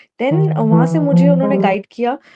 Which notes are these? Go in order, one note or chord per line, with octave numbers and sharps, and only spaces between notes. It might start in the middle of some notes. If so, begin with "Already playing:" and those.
D#3
E3
F3
G#3
G3